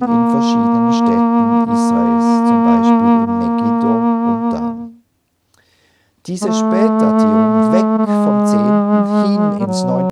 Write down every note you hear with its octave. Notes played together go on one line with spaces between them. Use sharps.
B3
A#3
A#3
A#3
G#3
A3
A3
G#3
G3
F#3